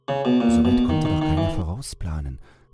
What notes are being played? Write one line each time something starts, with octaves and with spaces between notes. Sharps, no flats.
C#3
B2
A#2
B2
D#3
D#3
D#3
E3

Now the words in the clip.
Soweit konnte doch keiner vorausplanen,